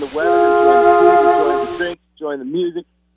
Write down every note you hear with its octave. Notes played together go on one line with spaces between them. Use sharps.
F4 G#4